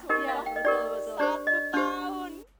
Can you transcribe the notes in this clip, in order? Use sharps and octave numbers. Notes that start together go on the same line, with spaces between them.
D#4 G4 A#4 D#5
F5
G5
D#5
D#4 G4 A#4 D5
D4 G4 C5 D5
D#5
D4 G4 C5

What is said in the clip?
iya betul betul Satu tahun